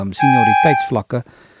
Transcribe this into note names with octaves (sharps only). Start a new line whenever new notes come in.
G5 G#5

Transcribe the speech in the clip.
um, senioriteitsvlakke